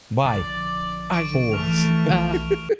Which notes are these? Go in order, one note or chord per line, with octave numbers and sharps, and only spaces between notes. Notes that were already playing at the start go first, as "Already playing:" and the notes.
A#1 D3 F3 D5
C#6 D7
E3 A3 C#6 F6 F7
B1